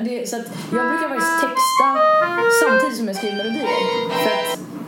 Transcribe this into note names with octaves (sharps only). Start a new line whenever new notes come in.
E4
E4
C6
C#6
D#5
F4
A#4
C5
G5
A#4 B4 A#5 C6 C#7
B4 E5 G5 A#5 C6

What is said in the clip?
Det, så jag brukar faktiskt texta samtidigt som jag skriver melodier. För att